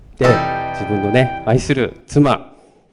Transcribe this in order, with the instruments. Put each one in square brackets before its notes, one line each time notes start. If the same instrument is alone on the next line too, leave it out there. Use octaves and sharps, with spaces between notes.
[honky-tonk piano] F1 E3 [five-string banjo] G3 D#4 A4 [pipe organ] G5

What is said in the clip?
で、自分のね、愛する妻、